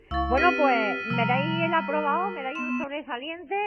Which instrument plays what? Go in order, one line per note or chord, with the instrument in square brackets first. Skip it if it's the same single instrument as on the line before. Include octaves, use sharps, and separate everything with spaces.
[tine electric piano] C#2 [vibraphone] E4 F5 C#6 [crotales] E6 A6
[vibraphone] C4 [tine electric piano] G4 B4 [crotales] F6 B6 D#7
[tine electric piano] C3 F3 [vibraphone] G3 A#5 [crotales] E6
[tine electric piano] A#4
[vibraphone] B3 C6 [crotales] E7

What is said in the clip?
Bueno, pues, ¿me dais el aprobado? ¿Me dais un sobresaliente?